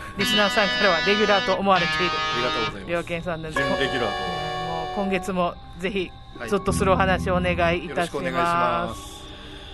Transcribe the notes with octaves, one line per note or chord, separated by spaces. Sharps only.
B3
D#3
F#4 A#4 C#5 D5
B1 E2